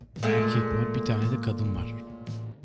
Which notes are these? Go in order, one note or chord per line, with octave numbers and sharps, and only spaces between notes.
A#2 G#3 A3